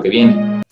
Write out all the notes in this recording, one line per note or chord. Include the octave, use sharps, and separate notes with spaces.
A#2 G#3 D#5